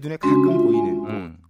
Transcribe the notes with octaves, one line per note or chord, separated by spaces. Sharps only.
C#3 G#3 C#4 D4 F#4 C6
F4 E5
G#5